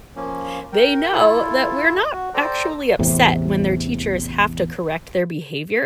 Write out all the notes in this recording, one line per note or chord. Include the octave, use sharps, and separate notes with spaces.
F3 A#3 C#4
A#4 G5
E4 F4 A4
F#4
A4 C5 D5 G5 A#5
A1 E2 A2 C3